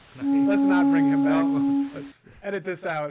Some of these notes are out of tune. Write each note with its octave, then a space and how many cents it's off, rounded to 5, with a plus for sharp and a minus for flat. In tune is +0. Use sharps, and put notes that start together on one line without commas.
C#4 +5